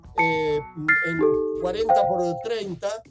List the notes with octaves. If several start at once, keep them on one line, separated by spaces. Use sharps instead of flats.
A5 C#7
F6 A6 C7
D#4 G4 A4
C5 F5 G5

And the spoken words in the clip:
eh, en 40 por 30